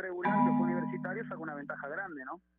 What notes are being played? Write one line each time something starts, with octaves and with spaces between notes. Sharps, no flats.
D#3 G3 G#3 B3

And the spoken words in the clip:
regular que fue universitario sacó una ventaja grande no